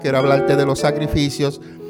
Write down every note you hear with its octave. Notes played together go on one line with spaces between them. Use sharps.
F4 G4 C#5 G5
D#3 A3 A4 D5